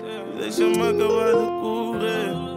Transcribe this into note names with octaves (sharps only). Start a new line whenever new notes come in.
F4
G#4
A#4
A#4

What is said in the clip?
Deixa-me acabar de correr.